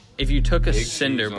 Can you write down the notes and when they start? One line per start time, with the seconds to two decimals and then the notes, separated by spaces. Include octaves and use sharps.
0.22 D#1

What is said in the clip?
if you took a cinder shoes on.